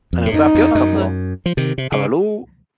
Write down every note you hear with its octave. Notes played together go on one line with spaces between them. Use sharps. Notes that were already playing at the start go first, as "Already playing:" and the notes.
F2
A2
F#2 D#4
F2
F#2
F3
C3 D#3
C3
C#3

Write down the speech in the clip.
אני רוצה להפתיע אותך. פה, אבל הוא